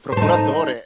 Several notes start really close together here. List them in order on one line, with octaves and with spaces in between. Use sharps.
C5 A4 D#4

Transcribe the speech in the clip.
procuratore